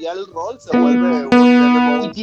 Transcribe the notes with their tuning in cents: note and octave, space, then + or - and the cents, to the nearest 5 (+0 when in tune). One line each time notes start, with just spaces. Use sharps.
B3 -15
B3 -15